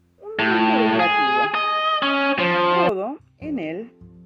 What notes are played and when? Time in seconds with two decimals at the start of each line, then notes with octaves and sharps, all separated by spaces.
0.39 A2
1.00 G#4
1.55 D#5
2.03 C#4
2.39 F3